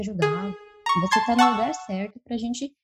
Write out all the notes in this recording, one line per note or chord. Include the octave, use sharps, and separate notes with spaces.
G#4
A#5 C#6
A5 C6 G#6
F#5 A5 C#6 E6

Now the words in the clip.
ajudar, você está no lugar certo para a gente